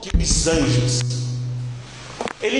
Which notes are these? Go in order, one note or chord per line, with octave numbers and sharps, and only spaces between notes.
E3
D#3
C#3
B2